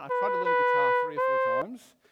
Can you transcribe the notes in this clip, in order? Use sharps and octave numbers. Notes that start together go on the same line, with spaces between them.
B4
B4
C5